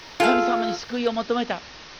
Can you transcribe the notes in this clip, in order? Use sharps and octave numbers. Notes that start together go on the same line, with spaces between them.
F4 G#4 A4 E5 F5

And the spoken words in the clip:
神様に救いを求めた。